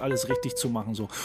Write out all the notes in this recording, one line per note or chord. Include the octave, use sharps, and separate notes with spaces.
C5
B4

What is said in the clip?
alles richtig zu machen, so.